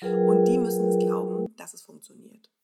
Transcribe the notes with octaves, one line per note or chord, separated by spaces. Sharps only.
F#3 F4 G#4 A#4 B4 G5